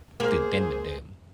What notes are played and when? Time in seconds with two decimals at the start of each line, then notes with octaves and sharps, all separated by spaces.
0.20 A#3 G#4 C5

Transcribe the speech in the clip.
ตื่นเต้นเหมือนเดิม